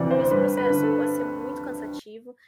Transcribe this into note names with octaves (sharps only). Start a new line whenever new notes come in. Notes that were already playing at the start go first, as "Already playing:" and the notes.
Already playing: D2 C3 E3 D5
C5
G2 B4
B4
D3
A4